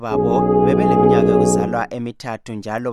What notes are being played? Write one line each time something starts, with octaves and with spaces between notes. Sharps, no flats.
B1 C#4 G#4